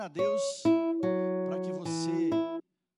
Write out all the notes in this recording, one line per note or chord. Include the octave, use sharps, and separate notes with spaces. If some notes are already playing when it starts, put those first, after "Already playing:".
C#5
E4
F#3
E3
E4